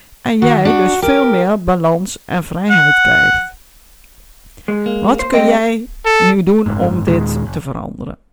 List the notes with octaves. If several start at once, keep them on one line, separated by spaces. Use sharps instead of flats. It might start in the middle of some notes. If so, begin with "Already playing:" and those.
D#3 F#4
D4 F#4
G4 A#4
F#5
G#3
A#3
C5
G#3 C4 D#5 G5
A4
F#1 G#2
D#2 A#2 D#3 G#3
F#1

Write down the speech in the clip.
en jij dus veel meer balans en vrijheid krijgt. Wat kun jij nu doen om dit te veranderen?